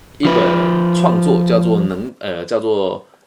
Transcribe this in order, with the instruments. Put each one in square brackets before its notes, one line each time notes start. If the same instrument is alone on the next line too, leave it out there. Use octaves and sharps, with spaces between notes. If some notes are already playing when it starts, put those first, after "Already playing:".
[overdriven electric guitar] F3 B4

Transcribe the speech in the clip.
一本创作，叫做能呃叫做